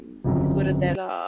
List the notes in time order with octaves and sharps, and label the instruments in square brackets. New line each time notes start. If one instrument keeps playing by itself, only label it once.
[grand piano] G1 F2 C#3 F#3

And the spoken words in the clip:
store deler,